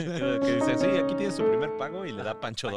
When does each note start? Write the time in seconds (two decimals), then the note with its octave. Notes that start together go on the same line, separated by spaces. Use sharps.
0.21 C#4
0.42 C#4
0.61 D#4
0.81 C#4
1.40 A3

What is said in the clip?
que dice, sí, aquí tienes su primer pago y le da pancho pancho.